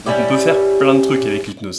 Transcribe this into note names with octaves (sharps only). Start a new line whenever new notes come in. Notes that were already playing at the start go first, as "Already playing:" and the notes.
G3 C#4 E4 G4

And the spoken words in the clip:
Donc on peut faire plein de trucs avec l'hypnose.